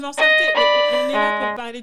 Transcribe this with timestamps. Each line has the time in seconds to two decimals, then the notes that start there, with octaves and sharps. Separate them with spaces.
0.17 D#5
0.55 D5 B5
1.13 G#3